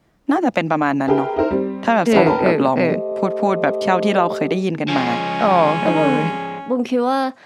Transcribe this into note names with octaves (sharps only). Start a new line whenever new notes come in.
G4 G#4 A#4 B4 E5 G5
D#4 E4 A#4 C5
G3 C4 G4
C#4 G4 B4 E5 F#5 A5
A#4 B4 C#5 G5 A5
D#4 G4 A4
A3 G4 C5 D#5
F3 G#3 C#4